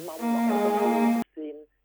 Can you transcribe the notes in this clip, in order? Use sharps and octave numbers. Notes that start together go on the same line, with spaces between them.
A#3
G#3
A#3